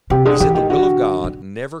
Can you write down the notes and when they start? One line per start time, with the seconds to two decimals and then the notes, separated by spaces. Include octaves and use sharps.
0.10 C3 G4
0.25 D3 G#4
0.40 E3 G4
0.55 D#3 G4
0.70 D3 F#4
1.24 D3